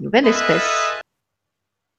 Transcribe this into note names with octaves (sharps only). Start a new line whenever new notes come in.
F4 G#4 A4 B4 D#5 E5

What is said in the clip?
nouvelle espèce.